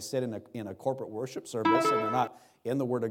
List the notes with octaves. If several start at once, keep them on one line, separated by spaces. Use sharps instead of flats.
E4
E5
A4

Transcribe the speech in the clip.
sit in a, in a corporate worship service and they're not in the Word of